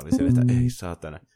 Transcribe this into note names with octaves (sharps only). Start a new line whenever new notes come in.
C4
C#4
B2